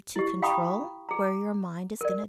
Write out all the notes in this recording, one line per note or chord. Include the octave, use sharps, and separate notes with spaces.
E4 G4
F5 G5 A#5 B5 C#6 D#6
G#4 A#5
A#4 D5